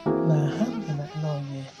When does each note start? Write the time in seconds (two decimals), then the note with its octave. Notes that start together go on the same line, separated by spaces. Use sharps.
0.06 E3 A#3 C4 F#4 G#4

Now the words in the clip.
و هم به معنای